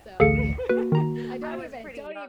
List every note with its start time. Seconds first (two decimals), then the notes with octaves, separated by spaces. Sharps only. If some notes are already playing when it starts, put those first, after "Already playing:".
0.20 A1 D2 G#4 A4 F5 C#7
0.69 A#3 F#4 B4
0.92 D#3 A#5